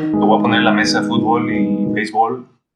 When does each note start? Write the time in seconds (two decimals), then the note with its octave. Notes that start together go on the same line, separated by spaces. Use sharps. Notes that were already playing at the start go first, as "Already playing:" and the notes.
Already playing: D#3
0.13 G#3 B3
0.48 D#3
0.83 G#3 B3
1.17 D#3
1.51 G#3 B3
1.86 D#3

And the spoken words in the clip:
te voy a poner la mesa fútbol y béisbol